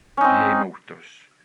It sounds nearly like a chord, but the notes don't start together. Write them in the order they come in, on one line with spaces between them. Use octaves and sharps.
C#4 D#4 C4